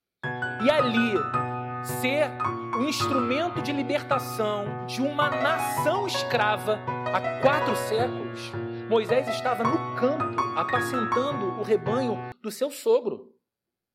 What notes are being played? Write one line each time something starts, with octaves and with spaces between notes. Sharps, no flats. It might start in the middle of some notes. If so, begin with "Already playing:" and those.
B2 G#6
F#6
E6
B2 D#6
F#6
E6
B2 D#6
B2
D#6
A#2 C#6
C#6
A#2 D#6
D#6
E6
B2
B2 D#6
B2
B2 C#6
D#5
E5
F#5
G#5
B2 B5
A#5
C#5
B2
B2 B4
D#5
E5
B2 D#5
C#5
B4
C#5
A#2
A#2
B2 D#5
E5
F#5
B2 C#6
A#2 D#6
C#6
D#6
A#6
A#2 G#6
E6
C#6
B2
B2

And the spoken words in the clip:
e ali ser o instrumento de libertação de uma nação escrava há quatro séculos, Moisés estava no campo apacentando o rebanho do seu sogro.